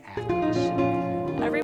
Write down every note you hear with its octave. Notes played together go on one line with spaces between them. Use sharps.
A#2 G#4
F3 F4
D#4
A#2
C#4 F4
F3
A#2 C#4 F4
F3
G#2
D#3 F4
A#3 D#4